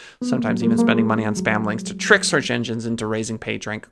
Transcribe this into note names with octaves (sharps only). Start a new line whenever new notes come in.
B3
A#3
F#3
A#3
G#3
A#3
G#3
F#3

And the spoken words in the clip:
Sometimes even spending money on spam links to trick search engines into raising page rank